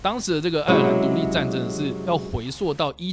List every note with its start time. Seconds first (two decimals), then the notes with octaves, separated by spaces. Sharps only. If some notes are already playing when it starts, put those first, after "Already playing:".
0.68 C3 F#3 G#3 C#4 E4 F#4